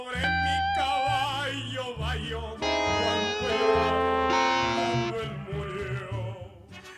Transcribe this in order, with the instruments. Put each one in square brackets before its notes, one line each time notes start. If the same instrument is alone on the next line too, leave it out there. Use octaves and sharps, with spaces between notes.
[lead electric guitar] G5
[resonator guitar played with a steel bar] C4 C#4 E4 [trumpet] D#4 [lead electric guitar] G#4
[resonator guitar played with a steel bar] A3 A4 [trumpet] C4
[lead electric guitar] F4 A#5
[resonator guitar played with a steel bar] F5